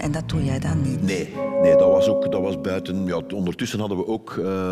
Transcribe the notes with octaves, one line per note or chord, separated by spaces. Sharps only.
A#1
G1 F#2 F3 A#3
F#2 B2 E3 F#3
G2 D#3 F3 F#3
G#3 C4 C#5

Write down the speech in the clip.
En dat doe jij dan niet. Nee, nee dat, was ook, dat was buiten... Ja, ondertussen hadden we ook, eh,